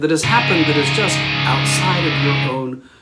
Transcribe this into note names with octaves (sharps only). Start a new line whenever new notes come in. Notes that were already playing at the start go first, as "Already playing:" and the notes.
C#3 D#4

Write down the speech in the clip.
that has happened that is just outside of your own